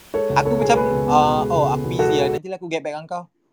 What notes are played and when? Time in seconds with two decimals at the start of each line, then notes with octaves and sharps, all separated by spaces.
0.14 G#3 A4 C#5
0.30 C#2
0.45 B3 A4 C#5
0.61 B2 G#4
0.76 G#3 G#4 B4
0.92 C#2
1.06 B3
1.22 B2
1.38 G#3
1.53 C#2
1.68 B3
1.84 B2
1.99 G#3 F#4 A4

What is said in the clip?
Aku macam uh, oh aku busy lah nantilah aku get back dengan kau.